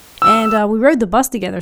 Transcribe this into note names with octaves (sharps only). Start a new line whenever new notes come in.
E6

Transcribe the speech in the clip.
And uh, we rode the bus together.